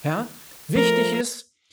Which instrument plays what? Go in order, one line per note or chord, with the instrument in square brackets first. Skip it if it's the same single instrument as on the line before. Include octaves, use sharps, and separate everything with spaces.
[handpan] F3 A3 [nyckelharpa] A#4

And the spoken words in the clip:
Ja, wichtig ist,